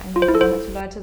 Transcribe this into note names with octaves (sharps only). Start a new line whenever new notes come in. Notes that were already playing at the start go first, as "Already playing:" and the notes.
F4
C5
E4
A4
C5